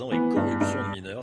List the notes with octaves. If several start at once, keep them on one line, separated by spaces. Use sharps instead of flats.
E3 B3
G2
G2